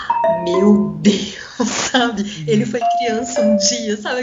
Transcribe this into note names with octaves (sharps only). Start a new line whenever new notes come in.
A#5
E5
F#4
F5
D5